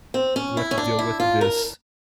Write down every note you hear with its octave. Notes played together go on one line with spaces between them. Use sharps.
C4
C#4
E4
C#4
D4
E4
F4
A#4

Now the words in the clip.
we have to deal with this